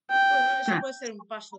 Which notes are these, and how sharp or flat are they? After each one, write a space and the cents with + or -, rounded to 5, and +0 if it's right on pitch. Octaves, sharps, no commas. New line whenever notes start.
G5 -5